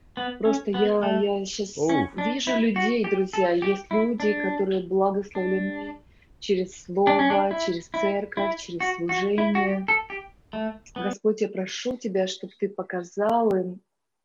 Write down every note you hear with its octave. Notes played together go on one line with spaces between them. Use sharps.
B3
C#4
B3
A3
C#4
D4
E4
F#4
G4
A4
G4
E4
D4
D4
D4
C#4
D4
E4
E4
E4
F#4
F#4
E4
F#4
G4
A4
G4
A3
B3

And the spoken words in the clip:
просто я, я сейчас Оу. вижу людей, друзья, есть люди, которые благословлены через слово, через церковь, через служение. Господь, я прошу Тебя, чтобы Ты показал им,